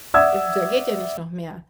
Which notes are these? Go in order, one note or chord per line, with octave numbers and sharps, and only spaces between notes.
D5 E5 F#5 D#6 E6 G#6